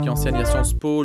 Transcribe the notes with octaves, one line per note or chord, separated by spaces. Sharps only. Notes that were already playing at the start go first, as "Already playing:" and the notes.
Already playing: D3
G1
F4
A#1 D4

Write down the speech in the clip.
qui enseigne à Sciences Po